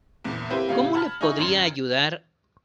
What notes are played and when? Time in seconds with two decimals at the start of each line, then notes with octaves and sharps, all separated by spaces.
0.24 F#1 E2 A#2
0.50 A#3 C4 E4 G4 B4 C5
0.68 A2 C#3 F#3 B3 F4 G4
0.94 F#5 A5 B5 F6 G#6
1.21 D#4 E4 F#4 G#5 C#6
1.37 G#1 F#2 C6 C#7